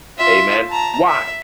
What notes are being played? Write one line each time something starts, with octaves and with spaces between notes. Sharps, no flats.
F4 E5
A5 A#5
E5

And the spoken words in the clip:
Amen. Why?